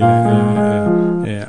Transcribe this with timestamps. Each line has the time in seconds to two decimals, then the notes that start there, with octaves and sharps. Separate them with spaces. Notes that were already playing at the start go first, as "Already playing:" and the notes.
Already playing: A#2 F5
0.25 G#3
0.56 G#3
0.86 F3